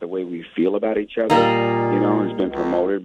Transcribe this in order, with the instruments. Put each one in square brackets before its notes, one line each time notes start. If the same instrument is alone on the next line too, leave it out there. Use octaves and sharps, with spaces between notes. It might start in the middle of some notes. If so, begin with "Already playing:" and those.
[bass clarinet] A#2 [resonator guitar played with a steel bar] G3 A#3 D#4
[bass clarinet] C#2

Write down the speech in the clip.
the way we feel about each other. You know, it's been promoted